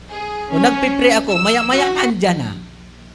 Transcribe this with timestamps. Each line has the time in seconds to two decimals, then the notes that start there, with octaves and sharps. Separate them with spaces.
0.11 G#4
0.52 C#4
1.30 E6
1.73 F#4